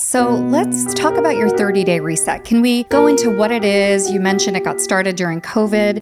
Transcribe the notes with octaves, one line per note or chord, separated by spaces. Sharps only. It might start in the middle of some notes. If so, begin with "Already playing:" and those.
B2 B3
G4
A#4
A#4
F#4
G4
A#2 A#4
G4
G4
F#4
G4
A#2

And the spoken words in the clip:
So, let's talk about your 30 day reset. Can we go into what it is? You mentioned it got started during COVID.